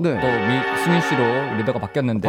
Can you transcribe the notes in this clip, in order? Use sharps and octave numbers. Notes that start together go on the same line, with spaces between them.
C#4 G4 A#4 D#5 F#5 A5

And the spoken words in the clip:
네. 또 미, 승윤 씨로 리더가 바뀌었는데